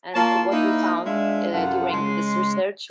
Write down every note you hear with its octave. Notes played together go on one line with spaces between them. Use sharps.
A#3 F4 C#5 A5
A#3 D#4 E4
G#3 D4 F4 E5
F#2 C3 F4 A4 F#5 A5
C#3 G#3 C6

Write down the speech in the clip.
and what we found uh, during this research